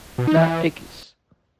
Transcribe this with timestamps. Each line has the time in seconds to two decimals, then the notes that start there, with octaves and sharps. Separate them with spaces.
0.18 B2
0.27 D#4
0.37 E3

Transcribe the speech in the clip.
una X